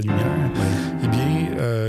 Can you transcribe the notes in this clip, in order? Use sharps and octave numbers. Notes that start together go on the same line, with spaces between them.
F#2 D3 F3
E2 C3 D#3
F2 C3 D#3